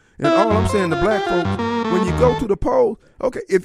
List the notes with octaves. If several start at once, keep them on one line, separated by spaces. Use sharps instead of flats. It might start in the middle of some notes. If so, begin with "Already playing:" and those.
E4
F#2
C5
F4
G4
F4
G2
A#3
A3
D#2
A4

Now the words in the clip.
And all I'm saying to black folks, when you go to the polls, okay, if